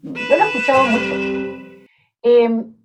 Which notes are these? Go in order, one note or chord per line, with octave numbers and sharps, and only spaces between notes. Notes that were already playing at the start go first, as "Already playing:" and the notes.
B4 E7
F2 C3 G3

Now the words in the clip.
Yo lo he escuchado mucho. Eh,